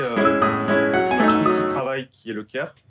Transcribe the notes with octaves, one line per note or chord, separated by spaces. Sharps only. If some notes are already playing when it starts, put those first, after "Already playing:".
Already playing: D#6
G#3 C#4 E4
E6
A2 D#6
G#3 C#4 E4
F#3 F#5
G#5
A3 D#4
E6
F#3 D#6